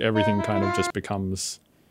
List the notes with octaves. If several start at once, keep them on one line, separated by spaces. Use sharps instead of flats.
D#4
E4
E4
F4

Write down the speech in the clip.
everything kind of just becomes